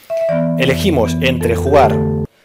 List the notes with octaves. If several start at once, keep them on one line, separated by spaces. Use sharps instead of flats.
E5
E5
E3 B3 D5
F2
E3 B3
F2 A4
G4
D3 A3
A4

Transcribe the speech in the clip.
Elegimos entre jugar